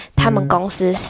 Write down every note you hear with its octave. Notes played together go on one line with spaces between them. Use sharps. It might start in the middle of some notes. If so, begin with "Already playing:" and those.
C#3